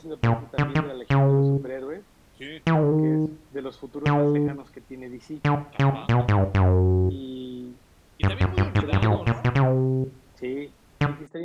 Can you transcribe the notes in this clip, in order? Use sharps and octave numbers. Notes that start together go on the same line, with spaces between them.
A#2
D3
D#3
C#3
E3
D#3
D3
D#3
D3
D3
C#3
A#2
B2
G#2
G2
G2
F#2
G2
F#2
G2
G#2
G2
A2
G#2
A#2
B2
C#3
C3
D3